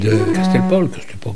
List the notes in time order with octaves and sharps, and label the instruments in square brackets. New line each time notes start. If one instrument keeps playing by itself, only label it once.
[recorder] E4
F#4
E4
F#3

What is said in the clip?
de Castelpaul, Castelpaul